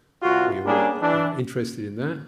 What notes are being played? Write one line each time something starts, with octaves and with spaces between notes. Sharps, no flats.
C2 F4 F#4
G3 A#3 C#4 D4 G#4
E3 D4